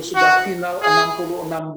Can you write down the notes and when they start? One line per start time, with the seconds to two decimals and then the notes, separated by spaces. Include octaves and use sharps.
0.16 F#4
0.82 G#4